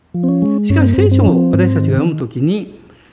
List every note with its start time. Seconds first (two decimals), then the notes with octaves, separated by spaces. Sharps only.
0.14 F3
0.24 C4
0.29 C#4
0.42 G#3
0.70 G2 C#4
0.78 C4
0.86 A#3
0.93 G2 C4
1.11 C4
1.22 F3 C#4
1.32 C4
1.53 G#2
1.81 D#3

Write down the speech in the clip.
しかし聖書を私たちが読むときに